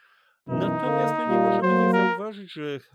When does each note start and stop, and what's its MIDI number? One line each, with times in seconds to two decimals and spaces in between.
0.49 0.74 42
0.49 0.74 47
0.49 0.74 52
0.49 1.61 63
0.83 1.11 50
0.83 1.11 58
1.27 1.57 46
1.27 1.57 55
1.27 1.57 65
1.62 2.05 54
1.62 2.05 58
1.62 1.92 72
1.93 2.17 70